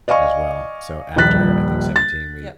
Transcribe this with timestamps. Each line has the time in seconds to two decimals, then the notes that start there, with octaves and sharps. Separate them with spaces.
0.08 D5 D#5 F5 G#5 C#6
1.16 D#1 A#1 G3 F#6 A6 B6
1.96 A6